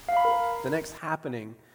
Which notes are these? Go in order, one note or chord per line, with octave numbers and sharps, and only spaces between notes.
F5
B5
A#4